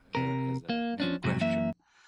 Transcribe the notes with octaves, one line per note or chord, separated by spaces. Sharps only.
C3 A#4
A#3
F3 C#4 D4
F2 G#2 C3 F#3
F#2 E3 A#3 E5